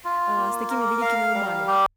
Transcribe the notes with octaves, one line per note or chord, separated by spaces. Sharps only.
F4
A#3
A#4
F5
G3
G4